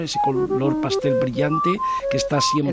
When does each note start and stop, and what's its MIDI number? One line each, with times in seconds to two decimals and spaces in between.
0.15 0.28 80
0.34 0.45 66
0.49 0.57 67
0.62 0.85 63
0.89 0.99 67
1.01 1.24 72
1.36 1.49 72
1.51 1.72 86
1.79 1.99 84
2.02 2.27 73
2.36 2.56 84